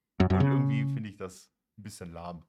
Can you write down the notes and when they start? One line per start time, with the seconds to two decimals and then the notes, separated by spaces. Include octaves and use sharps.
0.20 F#2
0.30 F#2
0.40 C#3